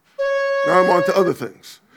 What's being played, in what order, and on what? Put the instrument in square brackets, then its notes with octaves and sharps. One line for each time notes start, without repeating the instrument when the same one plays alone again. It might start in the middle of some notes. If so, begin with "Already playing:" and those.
[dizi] C#5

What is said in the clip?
Now I'm on to other things.